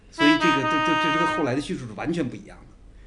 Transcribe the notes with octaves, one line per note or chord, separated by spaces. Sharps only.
E4
D#4
D#4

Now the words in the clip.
所以这个这这这这个后来的叙述是完全不一样的。